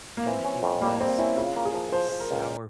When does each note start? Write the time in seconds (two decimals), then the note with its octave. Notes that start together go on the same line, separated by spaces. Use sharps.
0.17 A#3
0.26 E3 C4
0.44 C#4
0.63 F2
0.81 G3 A#3
1.01 G3 C4
1.18 C#4 E4
1.37 C#3 F4
1.56 A#3
1.65 G#4
1.74 F3
1.92 F3 C5
2.12 F3
2.20 A#4
2.31 C#2